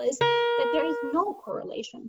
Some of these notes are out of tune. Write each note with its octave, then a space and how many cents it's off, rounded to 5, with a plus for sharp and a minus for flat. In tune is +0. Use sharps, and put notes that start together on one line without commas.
A#4 +30